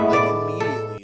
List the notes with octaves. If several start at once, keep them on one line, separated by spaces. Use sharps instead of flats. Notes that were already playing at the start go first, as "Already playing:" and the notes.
Already playing: A2 G#3 B3 E5
D5
A4